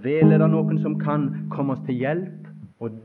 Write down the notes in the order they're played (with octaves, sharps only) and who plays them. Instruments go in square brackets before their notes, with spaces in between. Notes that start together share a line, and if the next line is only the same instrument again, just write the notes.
[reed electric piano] D#3 G#3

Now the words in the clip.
vel er det noen som kan komme oss til hjelp, og